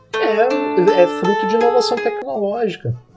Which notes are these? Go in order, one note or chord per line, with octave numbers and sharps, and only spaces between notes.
A3
D4
A4
A4
G#4
G#4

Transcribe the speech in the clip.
é, é fruto de inovação tecnológica.